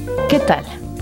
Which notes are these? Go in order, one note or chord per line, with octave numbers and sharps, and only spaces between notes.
B4
C5
C#5
D5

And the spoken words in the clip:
¿Qué tal?